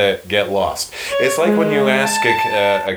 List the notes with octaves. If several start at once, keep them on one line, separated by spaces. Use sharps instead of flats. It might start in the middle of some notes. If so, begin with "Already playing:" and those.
C#5
G#3
A5